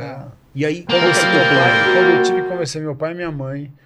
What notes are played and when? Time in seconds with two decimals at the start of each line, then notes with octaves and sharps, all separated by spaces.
0.89 G3 A#3 C4 A#4 G6
1.84 F#4